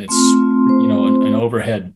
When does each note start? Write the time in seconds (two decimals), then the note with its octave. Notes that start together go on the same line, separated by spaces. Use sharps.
0.08 A3 C4 F4 C6
0.69 C5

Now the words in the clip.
it's you know an, an, overhead